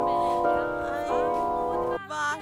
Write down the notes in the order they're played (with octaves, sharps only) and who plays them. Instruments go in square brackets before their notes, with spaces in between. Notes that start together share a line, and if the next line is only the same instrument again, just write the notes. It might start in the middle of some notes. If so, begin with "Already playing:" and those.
Already playing: [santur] F3 G#3 B3 D4
D#4 A#4 D5 F5
B3 F4 G#4
F3 G#3 D#4